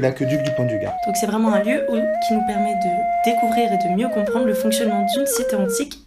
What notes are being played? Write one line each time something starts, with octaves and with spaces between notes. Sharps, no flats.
D#5
F#5
F5
C#5
D#5
D#5
C#5
D#5
F5
F#5
F5
F5
D#5
A#4
C5
C#5
F5
C#5
A#4
C5
A#4